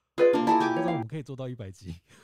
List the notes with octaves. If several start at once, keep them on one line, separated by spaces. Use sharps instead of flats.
F4 G#4 B4 D5
A#3 D4 F4
E4 G#4 A#4 D5 A5
G4 G#5 D6
C#5
F5